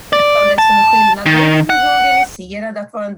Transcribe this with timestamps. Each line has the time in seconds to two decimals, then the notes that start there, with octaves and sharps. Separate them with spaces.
0.13 D5
0.58 A5
1.26 D#3
1.70 F#5